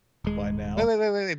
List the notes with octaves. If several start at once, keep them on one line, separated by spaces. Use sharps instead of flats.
D#1 G#3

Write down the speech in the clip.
by now. Wait, wait, wait, wait, wait.